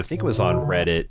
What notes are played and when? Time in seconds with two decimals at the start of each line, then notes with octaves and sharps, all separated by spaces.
0.12 A2
0.36 B2
0.60 D3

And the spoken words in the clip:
I think it was on Reddit.